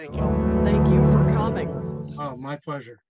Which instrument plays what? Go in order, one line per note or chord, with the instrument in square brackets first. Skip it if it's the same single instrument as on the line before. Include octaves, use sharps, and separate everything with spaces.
[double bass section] F1 D2 G#2 E3 F#3 A3